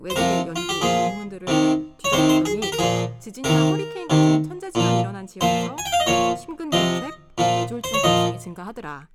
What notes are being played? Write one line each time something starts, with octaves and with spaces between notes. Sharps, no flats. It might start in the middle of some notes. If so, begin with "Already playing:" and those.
C5
C3 F3 A#4
F4
G4
A#2 F3 G#4
C3 D#3
C#5
C3 D#3 C5
C5
G#4
G4
A#4
A#2 F3 G#4
C3 D#3 A#4
C3 D#3
A#2 F3
A#2 F3 C5
G#5
G5
F5
D#5
A#2 F3 C#5
C3 F3 D#5
A#2 F3
C5
C#5
A#2 F3 D#5